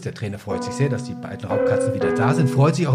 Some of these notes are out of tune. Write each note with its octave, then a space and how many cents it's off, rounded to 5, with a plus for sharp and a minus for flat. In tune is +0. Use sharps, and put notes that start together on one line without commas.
B3 -30 B4 +0
C4 +30 B4 +15
B3 +0 G#4 -35